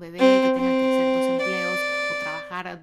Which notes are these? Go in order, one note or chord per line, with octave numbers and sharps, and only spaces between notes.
C4
C4
D5